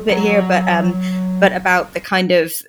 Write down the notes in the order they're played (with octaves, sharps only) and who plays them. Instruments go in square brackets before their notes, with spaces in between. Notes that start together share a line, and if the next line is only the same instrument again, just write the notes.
[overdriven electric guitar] F#3 A#5